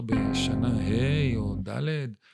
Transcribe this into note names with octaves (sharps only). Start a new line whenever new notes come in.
F#1 C4